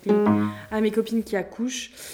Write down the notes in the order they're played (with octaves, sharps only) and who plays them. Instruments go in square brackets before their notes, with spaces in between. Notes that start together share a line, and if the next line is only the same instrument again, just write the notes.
[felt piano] G#3
G#2